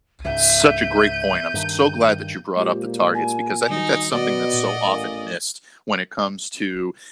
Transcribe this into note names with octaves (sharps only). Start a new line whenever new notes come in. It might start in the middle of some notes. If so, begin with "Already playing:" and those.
C#2 G#2 E5 G6 D#7
G2 D#3
A#2 G#3 F4 G4 C5
G#5
D#3 G3 D#4 F#4
B2 D5 D#5 F#5
A#2
A1 A#4 F5 G#5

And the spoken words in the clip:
Such a great point. I'm so glad that you brought up the targets because I think that's something that's so often missed when it comes to